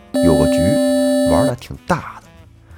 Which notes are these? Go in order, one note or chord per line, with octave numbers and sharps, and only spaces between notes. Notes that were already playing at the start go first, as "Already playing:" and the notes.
C4 D5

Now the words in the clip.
有个局玩的挺大的，